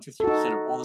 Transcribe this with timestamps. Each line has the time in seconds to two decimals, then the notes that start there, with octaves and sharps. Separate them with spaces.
0.20 A4
0.24 F#4
0.27 D#4